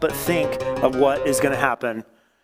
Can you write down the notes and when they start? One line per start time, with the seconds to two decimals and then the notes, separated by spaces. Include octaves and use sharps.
0.10 C#3
0.26 C3
0.43 A#2
0.60 C3
0.76 C#3
0.93 D#3
1.16 C3
1.27 C3
1.38 A#2
1.53 A#2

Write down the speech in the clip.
but think of what is going to happen